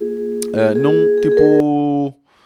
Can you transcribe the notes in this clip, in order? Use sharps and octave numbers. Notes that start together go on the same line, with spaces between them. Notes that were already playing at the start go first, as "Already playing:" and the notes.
Already playing: A#3 F4 G#4
G#4
G#4
G#4
A#4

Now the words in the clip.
Uh, não, tipo,